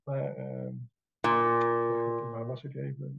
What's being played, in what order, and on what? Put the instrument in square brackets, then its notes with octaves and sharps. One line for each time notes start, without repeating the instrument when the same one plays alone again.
[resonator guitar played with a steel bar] A#2